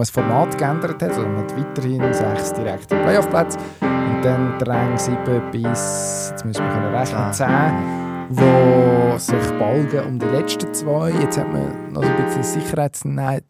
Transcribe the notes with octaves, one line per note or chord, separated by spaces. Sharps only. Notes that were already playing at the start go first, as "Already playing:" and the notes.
C3 D#3 G3 C4
C3 D#3 G3 C4
F2 D#3 G3 D4 G4
F2 D#3 G3 D4 G4
F2 C3 G3 C4
F2 C3 G3 C4
G2 D3 G3 D4
G2 D3 G3 D4
F2 C3 F3 C4
F2 C3 F3 C4
A#2 G#3 D#4
A#2 G#3 D#4
F3 G#3 D#4 G4
F3 G#3 D#4 G4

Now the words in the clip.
das Format geändert hat. Also man hat weiterhin sechs direkte Playoff-Plätze und dann die Rang 7 bis, jetzt müssen wir können rechnen, 10, Ja. wo sich balgen um die letzten zwei. Jetzt hat man noch so ein bisschen Sicherheitsne